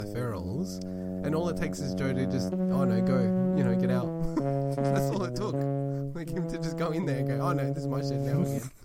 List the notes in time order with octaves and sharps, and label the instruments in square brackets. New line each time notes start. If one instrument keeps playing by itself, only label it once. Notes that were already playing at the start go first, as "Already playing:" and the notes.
Already playing: [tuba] G#2
F#2
F#2
F#3
E3
C#3
C#3
B2
C#3
E3
C#3
C#3